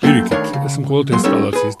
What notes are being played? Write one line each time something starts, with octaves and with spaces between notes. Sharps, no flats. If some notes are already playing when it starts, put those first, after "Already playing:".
F#2 A3 A#3 G4 G5
D#3 A3 D4 A#4 C#5 F5
C#3
F#3 G#3 A#3 C6
G#2 G3 C#4 D#4 A4 C#5
G#4 B4